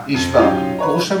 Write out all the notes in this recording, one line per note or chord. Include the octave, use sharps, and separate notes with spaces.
F2
F#3 C#4 D#4 F4 G4
B4 C#5 A#5